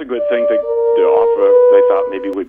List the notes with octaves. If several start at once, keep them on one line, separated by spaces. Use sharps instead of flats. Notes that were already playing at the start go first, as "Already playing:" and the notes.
D5
A#4
B4